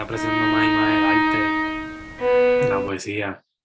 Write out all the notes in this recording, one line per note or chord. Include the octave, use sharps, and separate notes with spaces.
D#4
B3